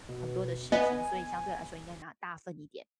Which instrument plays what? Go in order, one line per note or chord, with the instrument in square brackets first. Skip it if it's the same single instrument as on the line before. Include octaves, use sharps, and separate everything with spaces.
[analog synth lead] B2
[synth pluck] B3 [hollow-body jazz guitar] D#5 [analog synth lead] G#5